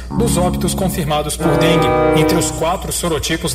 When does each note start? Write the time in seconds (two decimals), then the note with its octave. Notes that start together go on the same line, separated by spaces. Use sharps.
0.11 C#2
1.40 B2 D#3 E3 D4
1.78 G4